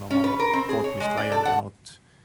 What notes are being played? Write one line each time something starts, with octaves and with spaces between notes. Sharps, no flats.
C#4
B4
A#4
C4
G#4
C#5
G#3
D5
A4
F#5